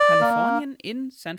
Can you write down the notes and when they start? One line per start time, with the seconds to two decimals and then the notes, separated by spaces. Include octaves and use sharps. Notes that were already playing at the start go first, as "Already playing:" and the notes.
Already playing: D5
0.21 A#3